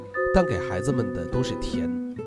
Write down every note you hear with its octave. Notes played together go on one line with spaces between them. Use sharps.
F#4 C5 D#6 A6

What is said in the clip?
但给孩子们的都是甜。